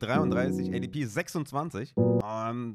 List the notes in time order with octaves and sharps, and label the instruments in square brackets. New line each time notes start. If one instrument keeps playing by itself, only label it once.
[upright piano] F#2 D#3 F#3 B3
A#2 F#3 B3